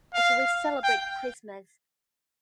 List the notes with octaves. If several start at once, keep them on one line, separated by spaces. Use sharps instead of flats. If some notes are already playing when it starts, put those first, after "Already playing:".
F5
G5